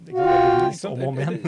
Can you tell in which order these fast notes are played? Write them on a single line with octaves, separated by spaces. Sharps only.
F#4 F5 F4 G5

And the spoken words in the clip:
Det er bevis om og om igjen.